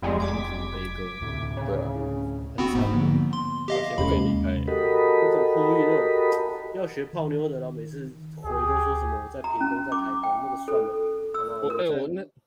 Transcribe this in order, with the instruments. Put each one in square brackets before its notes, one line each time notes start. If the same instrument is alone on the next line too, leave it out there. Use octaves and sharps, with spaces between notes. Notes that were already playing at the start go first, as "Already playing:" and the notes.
[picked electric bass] F1 [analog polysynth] F2 G3 G#3
[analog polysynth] D6 G#6 B6
[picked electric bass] D2 A2 C3
[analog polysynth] C#3
[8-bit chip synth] B3 C4 F#4 [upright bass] D4 [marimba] B5
[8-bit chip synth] G#2 [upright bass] A#3 E4
[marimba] D3 F3 B3
[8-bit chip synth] C6
G4 D#5 F5
[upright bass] D#2 [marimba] C3 G#3 C#4 [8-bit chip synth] B5
[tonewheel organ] F#4 G4 A4 A#4 D#5 B5
[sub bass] D#3
[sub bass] D2 [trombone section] G4 G#4
[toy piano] A#5
C#4
D6
G5
A4
E6
A#4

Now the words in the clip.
新竹悲歌。对啊，嗯，很惨的。嗯，好，先我也离开了。这种呼吁那种要学泡妞的，然后每次回都说什么我在屏东，在台东，那个算了啦，好不好？哎、欸，我那